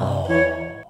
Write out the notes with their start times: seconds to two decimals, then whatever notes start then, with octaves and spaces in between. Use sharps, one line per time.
0.24 B4
0.28 E3 C#5